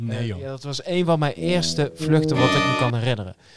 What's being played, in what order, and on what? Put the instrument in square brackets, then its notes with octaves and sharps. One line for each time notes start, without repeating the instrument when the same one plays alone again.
[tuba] E2
D#3
[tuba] F#2 [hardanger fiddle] D4 D#5